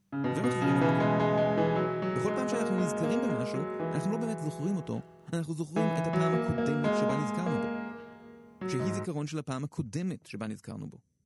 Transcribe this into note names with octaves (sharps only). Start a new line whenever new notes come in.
C#3
B2
B2
C#3
E3
G#3
G#3
G#3
E3
F#3
F#3
G#3
A#3
G#3
A#3
G#3
F#3
E3
E3
F#3
A#3
A#3
G#3
G#3
A#3
F#3
G#2